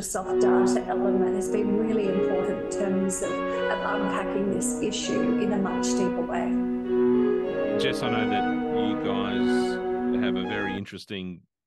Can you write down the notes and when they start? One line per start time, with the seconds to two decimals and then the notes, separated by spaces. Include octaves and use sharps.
0.23 F#3 B3 F#4
0.82 F#3 B3
1.43 D#3 G#3 B3
2.03 D#3 G#3 C#4 G#4
2.63 F#3 C#4
3.23 F#3 C#4 C#5
3.53 B4
3.83 F#3 C#4
4.43 D#3 B3
5.03 D#3 B3 C#5
5.63 F#3 B3 B4
6.24 F#3 B3
6.84 F#3 B3 F#4
7.15 G#4
7.44 D#3 G#3 C#4 C#5
8.04 D#3 B3 F#5
8.64 D#3 B3
9.24 F#3 B3 F#5
9.84 F#3 B3
10.45 D#3 B3 G#5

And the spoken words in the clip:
of soft data element has been really important in terms of, of unpacking this issue in a much deeper way. Jess, I know that you guys have a very interesting